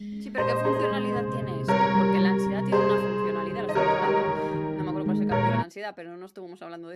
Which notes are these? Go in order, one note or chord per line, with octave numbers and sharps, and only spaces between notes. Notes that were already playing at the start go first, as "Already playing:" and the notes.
Already playing: G#3
C#4
A#2 C5 D#5
C#4 G#4 C5
G#3
C3
C3
G3 A#4 C#5
G3
G3
C3
C3 G#4 C5
C3
G4
D#3
D#5
D#3 A#4 C#5
G#3 G4 A#4
D#3
D#3
D#3
G#3
A#2 A#4 C#5